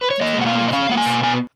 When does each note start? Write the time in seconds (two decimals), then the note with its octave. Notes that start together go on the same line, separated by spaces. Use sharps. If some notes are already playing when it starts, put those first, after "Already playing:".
0.01 B4
0.11 C#5
0.21 A#3 D#5
0.38 B2 F#5
0.46 F5
0.55 A#3
0.68 D#5
0.73 C#4 F5
0.89 A#3 F#5
0.97 G#5
1.06 B2
1.23 B3 G#5